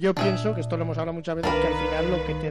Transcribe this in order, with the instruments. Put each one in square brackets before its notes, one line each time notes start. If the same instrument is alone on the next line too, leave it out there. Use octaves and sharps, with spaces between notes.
[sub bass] A#2 [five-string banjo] D4 G#4 E5
[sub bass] C2 [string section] D#3 B4 [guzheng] A#3 A#4 D5 [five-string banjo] D4 B5